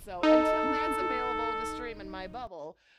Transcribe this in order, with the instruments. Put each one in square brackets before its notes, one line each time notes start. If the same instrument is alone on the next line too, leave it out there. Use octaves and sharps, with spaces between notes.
[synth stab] D#4 [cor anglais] A4